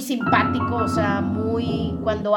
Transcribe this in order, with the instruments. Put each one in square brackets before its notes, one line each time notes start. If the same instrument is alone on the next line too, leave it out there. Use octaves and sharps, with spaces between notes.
[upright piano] F6
G1 F2 C#3 E6
E6
C#6
E6
G1 F2 E3
F1 E2 C#3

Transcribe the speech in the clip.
simpático, o sea, muy cuando